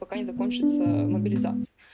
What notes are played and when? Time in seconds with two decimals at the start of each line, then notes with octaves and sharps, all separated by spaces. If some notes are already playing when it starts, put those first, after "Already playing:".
0.15 B3
0.39 B3
0.63 D4
0.86 A2
1.11 G#3
1.34 B3